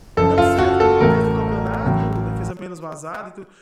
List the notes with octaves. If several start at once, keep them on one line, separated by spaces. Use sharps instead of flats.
F#1 F#2 F3 A4
F4
F#4
A4
A1 A2 A3 A#4
A1 A2 F#3